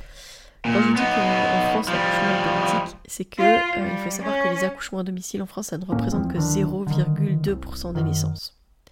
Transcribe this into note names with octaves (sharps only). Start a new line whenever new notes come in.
A#2
B3 D#4
F3 G3
F4
G3
C#4
A2 A#3 C#4
E2 E3 F3 C4
D2 D#3 E3 D4
D3 D#3
C2
F#2 D#3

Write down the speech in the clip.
Quand je vous dis qu'en France l'accouchement est politique, c'est que euh, il faut savoir que les accouchements à domicile en France ça ne représente que 0,2% des naissances.